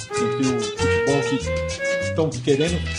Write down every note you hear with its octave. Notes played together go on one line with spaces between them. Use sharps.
G#4
G#4
A#4
C5
C#5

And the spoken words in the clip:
entre o futebol que estão querendo